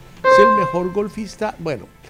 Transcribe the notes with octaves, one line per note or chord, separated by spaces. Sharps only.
C5